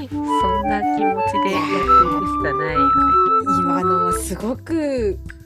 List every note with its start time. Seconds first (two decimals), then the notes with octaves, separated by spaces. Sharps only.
0.11 D4
0.28 A4 B5
0.46 C#5
0.63 D4 G5
0.81 D4 F#5
0.98 A4 G5
1.16 C#5 A5
1.33 D4 B5
1.51 D4 C#6
1.69 G4 D6
1.87 B4 E6
2.04 D4 D6
2.21 D4
2.40 G4
2.57 B4
2.74 C#4 E6
2.93 C#4
3.10 F#4
3.28 A4
3.45 C#4 E6
3.62 C#4
3.80 F#4 E6
3.98 A4